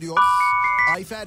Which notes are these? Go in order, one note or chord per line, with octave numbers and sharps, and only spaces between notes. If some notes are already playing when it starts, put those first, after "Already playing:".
B5 D6 F#6 D7
C#7
C7
B6